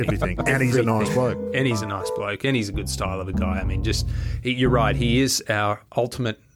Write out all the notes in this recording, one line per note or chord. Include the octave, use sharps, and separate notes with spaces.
G#1 E3
C3 D#3 B3 E4 F4 A#4
F#5 A5
F2 G#3 A#4 B4 C6
D5 E5 A5 B5 D6
A4 B4
C2
F2
D#2 G3 A3
G#1 D#2 A#2
B1 C#3 C4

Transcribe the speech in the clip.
Everything. And he's a nice bloke. And he's a nice bloke. And he's a good style of a guy. I mean, just, he, you're right. He is our ultimate